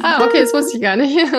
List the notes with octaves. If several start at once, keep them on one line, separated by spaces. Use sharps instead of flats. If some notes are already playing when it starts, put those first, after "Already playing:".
A#4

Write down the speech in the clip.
Ah, okay, das wusste ich gar nicht.